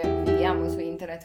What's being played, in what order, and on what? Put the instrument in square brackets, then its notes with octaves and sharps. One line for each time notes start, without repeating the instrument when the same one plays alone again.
[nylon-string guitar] E2 E4 G4
E2 E4 G4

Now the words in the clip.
viviamo su internet,